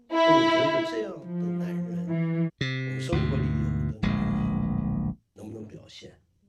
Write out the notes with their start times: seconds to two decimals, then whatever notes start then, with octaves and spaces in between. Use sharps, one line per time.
0.13 E4
1.23 F3
2.07 E3
2.61 C3
3.12 D2 G#2 B2
4.02 D1 A#1 G#3